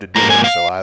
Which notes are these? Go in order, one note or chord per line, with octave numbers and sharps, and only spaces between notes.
G#2 F3 A#3 A#5
G#5
F5